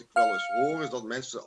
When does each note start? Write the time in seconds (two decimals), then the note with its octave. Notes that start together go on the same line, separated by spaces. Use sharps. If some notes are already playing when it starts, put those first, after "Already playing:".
0.16 F5 F6 C#7